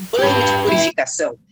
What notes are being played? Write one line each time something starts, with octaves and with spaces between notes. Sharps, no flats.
G4 B4
E4